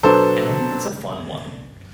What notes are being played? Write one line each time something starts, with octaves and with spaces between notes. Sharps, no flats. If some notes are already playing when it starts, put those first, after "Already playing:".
B2 F#3 B3 D4 A4 C5